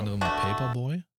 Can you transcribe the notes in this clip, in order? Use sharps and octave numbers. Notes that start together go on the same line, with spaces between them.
B2 A3 D4 F#4